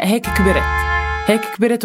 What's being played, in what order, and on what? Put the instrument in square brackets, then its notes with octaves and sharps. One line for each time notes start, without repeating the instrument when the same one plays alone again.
[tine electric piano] A1 D2 [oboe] F4 [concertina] A4 F5 G#5